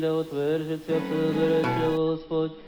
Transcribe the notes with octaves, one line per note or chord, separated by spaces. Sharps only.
F#3 A3 C4 C#4 A4 B4
G#3 C4 A4 B4 G#5
D2 B2 E4